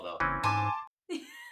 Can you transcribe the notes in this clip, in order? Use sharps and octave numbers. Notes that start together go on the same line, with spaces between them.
F#1 E3 C4 C#4
G#2 G#5 A5 C6 D6